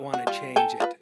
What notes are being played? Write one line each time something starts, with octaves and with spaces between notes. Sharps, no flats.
F#4
G3 F4
A4 G5 G#5
F4 A#4 B4